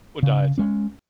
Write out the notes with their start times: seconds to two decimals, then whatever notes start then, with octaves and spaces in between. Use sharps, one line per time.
0.23 C#3
0.58 G#3 C#4